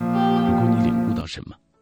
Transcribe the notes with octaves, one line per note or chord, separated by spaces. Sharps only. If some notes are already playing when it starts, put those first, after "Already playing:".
Already playing: A#2 F3
G4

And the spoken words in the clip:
如果你领悟到什么，